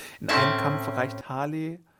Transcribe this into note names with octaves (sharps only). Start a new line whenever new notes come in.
A2 C4 C#4 E4 A5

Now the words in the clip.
In einem Kampf reicht Harley